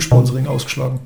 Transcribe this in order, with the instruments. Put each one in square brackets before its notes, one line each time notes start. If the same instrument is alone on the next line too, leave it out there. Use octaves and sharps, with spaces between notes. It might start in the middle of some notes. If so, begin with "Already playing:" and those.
[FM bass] B2